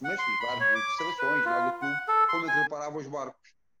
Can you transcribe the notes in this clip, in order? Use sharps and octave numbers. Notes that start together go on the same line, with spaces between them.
F#5
C6
B5
C#5
D6
B5
B4
F4
F#5
A4
C6
G#5